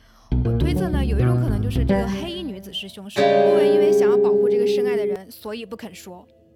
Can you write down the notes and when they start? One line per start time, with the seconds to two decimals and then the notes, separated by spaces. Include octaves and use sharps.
0.32 B1
0.45 A#2
0.61 D2
0.76 F#3
0.93 C#2
1.19 B2
1.48 G#1
1.75 C2
1.89 G3
3.16 C#3 G3 G#3